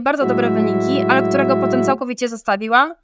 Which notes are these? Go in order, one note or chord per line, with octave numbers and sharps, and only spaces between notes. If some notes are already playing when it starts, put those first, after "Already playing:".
A2 F#3 G#3 E4 F#4 E5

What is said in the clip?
bardzo dobre wyniki, ale którego potem całkowicie zostawiłam